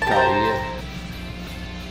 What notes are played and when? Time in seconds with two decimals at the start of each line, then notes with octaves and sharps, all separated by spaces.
0.02 A5
0.07 G4
0.11 A#5
0.16 C5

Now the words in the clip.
cair